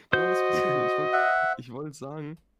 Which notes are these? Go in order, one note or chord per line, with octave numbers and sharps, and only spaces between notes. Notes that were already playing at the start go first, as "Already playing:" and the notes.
F#4 C5 D#5 G6
E5 F#5